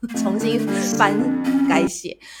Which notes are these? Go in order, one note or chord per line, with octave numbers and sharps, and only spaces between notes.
A#3
F2 A3
D3 A3
A#3
A3
G3 A#3
D3
D4
F2
F2 C#4
G3